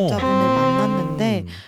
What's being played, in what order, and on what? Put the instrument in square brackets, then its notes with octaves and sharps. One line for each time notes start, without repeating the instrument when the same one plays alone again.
[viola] C4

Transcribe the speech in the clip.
남자분을 만났는데 음.